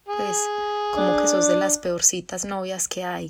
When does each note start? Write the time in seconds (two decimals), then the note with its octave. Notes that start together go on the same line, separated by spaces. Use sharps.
0.08 G#4
0.97 D4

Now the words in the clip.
Pues, como que sos de las peorcitas novias que hay.